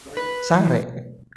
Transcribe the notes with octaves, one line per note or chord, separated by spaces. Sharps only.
B4
E3